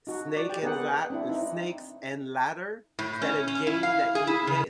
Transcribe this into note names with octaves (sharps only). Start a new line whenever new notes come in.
D#4 F#4
D5
G4 G5
B3 G#4 A#4 B4 F#5 G5
C4 D4 E4
D#4 E4
A2
C#4
C#4
E4
F5
G#4
E4
C#3